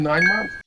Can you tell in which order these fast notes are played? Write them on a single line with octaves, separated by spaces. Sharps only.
G#6 C#7 G6